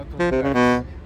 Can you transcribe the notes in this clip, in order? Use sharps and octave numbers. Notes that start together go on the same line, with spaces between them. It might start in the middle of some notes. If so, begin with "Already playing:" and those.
F3
C3
C#3
B2